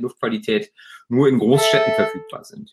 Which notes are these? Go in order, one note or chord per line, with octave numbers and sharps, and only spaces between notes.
A4 E5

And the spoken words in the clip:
Luftqualität nur in Großstädten verfügbar sind.